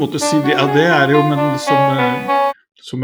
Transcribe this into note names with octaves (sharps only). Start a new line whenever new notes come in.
D4
F#4
F#4
G#4
F4
F4
D4
C#4
B3
C#4